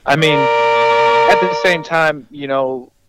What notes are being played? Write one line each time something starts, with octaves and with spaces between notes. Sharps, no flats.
A#4 D5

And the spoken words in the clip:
I mean, at the same time, you know,